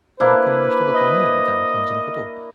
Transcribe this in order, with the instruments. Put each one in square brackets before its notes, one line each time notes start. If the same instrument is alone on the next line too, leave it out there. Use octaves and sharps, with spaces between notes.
[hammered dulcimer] A#3 D4 E4 [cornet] B4 [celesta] C5
[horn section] D#5